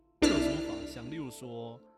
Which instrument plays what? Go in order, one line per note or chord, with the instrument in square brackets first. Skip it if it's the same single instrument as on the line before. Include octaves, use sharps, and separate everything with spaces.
[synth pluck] C2 D4 E4 A5 F6 B6